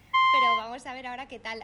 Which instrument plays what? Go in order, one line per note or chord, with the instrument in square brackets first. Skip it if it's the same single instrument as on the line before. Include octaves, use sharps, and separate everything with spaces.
[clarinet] C6